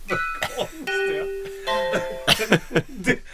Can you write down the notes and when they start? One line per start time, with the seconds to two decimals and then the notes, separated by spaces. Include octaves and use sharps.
0.08 E6 F#6 B6 D#7
0.87 G4 G5 F#6 A#6 D#7 G7
1.67 C5 E5 A5 C6 A#6 B6